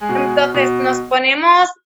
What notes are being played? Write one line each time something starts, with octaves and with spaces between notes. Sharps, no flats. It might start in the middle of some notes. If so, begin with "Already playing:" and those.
Already playing: G#3 G#4
B2
B2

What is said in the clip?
Entonces nos ponemos